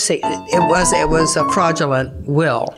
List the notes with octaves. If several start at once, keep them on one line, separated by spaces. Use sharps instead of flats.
F#2 A5
D3 F3 A3 A#5
A5
A#5
E2 B5
A5
A#5
C3 D#3 F#3
C6
C#3 C#6
C6
C#6
D4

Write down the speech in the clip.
It was it was a fraudulent will.